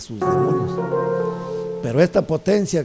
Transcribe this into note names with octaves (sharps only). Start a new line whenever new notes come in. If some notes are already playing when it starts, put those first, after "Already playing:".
C#3 F3 A3 F#4
C#3 F3 A3 A#4
C5
A4
C#3 F3 A3